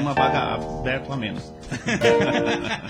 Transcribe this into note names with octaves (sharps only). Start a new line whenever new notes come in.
D#2 G5 A5
D4 F4 A#4